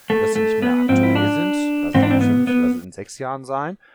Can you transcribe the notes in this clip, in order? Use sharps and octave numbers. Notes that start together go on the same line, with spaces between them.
A3
A3
B3
G#2 F3 C4
E4
D4
G#2 E3 C4
D4
C4
B3
B3